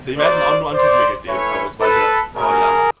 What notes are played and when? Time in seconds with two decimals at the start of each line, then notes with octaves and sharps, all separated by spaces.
0.18 A#3 D#4 F#4 C5 D5
0.72 C5 D5
1.27 A3 C#4 E4 B4 C#5
1.81 A4 B4
2.36 A#3 C#4 F#4 G#4 A#4